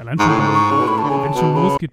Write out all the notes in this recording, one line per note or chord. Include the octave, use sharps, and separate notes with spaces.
G#2 C#6
A2
G#2
C#6
C#3
B2
A2 B5
D3 A5
C#3 G#5
A5
B2
C#3 B5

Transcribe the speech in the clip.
Allein schon die, wenn es schon losgeht